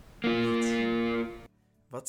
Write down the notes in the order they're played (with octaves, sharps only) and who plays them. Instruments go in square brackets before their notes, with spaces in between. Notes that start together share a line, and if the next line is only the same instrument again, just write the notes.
[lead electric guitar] A#3 F4